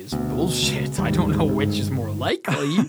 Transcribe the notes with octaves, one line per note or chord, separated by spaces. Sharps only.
D2 B2
C#2
A1 D#2 G#2 G3
G1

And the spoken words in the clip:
is bullshit. I don't know which is more likely,